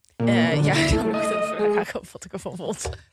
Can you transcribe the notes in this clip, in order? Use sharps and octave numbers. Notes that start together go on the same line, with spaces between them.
A#2
D3
E4
A3
D#5
G#3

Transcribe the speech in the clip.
Eh, ja, ik dacht dat vraag op wat ik ervan vond.